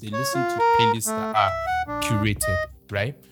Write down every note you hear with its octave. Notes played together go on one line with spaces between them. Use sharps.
C#5
F4
A#4
A3
E5
F#5
D4
D#5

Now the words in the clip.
They listen to playlists that are curated, right?